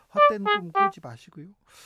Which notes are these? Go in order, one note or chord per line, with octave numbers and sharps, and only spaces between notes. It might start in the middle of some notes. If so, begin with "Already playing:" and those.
D5
G#4
G4